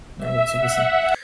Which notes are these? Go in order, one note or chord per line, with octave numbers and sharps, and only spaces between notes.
E5
F#5